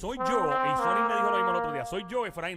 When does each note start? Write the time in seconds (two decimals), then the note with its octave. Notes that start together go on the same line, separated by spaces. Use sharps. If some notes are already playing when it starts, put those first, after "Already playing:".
0.19 C4
0.48 C4
0.80 A#3
1.10 A#3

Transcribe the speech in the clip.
Soy yo, y Sony me dijo lo mismo el otro día. Soy yo, Efraín.